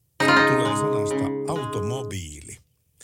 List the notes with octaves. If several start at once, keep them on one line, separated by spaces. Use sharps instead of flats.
C#3 D#4
F4
D#4
G#3
C#3
G#3